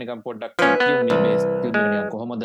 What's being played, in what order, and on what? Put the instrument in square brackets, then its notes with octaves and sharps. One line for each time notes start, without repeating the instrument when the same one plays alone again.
[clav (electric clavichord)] F3 C#4 [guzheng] B4 E5
[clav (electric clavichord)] B3
[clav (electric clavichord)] C2 [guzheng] E3
[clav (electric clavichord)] G#3